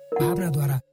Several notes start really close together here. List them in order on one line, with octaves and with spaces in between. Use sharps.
A#4 F#5 F4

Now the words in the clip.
भावनाद्वारा